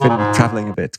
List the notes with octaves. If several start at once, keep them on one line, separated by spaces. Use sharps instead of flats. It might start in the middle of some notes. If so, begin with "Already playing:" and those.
C#3
A#2
G#2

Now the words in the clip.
been traveling a bit.